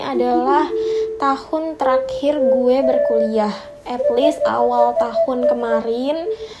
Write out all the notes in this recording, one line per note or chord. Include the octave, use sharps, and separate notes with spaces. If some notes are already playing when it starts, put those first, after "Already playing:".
F4
E4
G4
F4
A4
C5
C5
E5
D5
C5
D5
E5
D5
D5
D5
E5
E5
D5
D5
A4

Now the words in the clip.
adalah tahun terakhir gue berkuliah. At least awal tahun kemarin